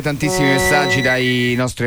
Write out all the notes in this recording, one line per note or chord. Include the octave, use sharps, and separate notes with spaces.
F#3 B6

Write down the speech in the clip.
tantissimi messaggi dai nostri